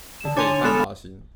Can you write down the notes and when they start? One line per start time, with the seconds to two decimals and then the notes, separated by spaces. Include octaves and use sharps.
0.20 D3 E7
0.37 D4 C#5 G#5 C6 D#7 F7
0.64 G#3 B3 A4 B5 F6 C#7